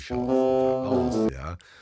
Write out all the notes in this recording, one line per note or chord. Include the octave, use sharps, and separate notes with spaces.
B2
C3
C3
B2
A2